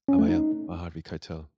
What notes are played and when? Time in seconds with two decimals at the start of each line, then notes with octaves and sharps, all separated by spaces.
0.09 C#4
0.19 A3
0.29 D#4